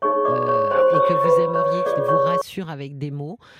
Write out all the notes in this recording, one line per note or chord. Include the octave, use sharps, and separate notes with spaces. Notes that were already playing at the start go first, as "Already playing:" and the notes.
D#4 G#4 C#5 C#6
D5 D6
C#5 C#6
C5 C6
F4 A#4 C#5 C#6
B4 B5
C#5 C#6
F4 G#4 C#5 D5 D6
C#5 C#6